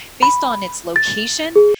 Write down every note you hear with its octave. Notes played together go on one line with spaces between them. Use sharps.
B5
A6
G#4